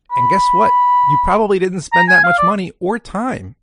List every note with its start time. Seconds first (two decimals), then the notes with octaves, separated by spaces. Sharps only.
0.12 B5
1.93 A#5
2.08 G#5
2.24 F5
2.38 D5